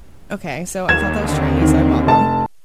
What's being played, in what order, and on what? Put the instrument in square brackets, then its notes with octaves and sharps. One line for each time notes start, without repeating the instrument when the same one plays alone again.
[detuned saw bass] D#2 [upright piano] G#6 E7
[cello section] D3 C4
[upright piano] D#3
F1 A5